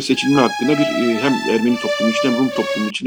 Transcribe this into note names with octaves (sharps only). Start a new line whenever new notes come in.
G#5
E5
A5
D5
C#5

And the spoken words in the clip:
seçilme hakkında bir e, hem Ermeni toplumu için hem Rum toplumu için